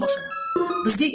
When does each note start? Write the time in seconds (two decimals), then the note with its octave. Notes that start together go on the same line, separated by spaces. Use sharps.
0.01 C#5
0.17 G#6
0.30 E6
0.56 F4
0.70 D#6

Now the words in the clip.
boshlanadi. Bizda